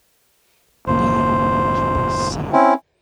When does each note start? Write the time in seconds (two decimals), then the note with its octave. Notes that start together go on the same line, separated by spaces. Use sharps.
0.87 F#1 D#2 A#2 C5
2.52 C4 C#4 E4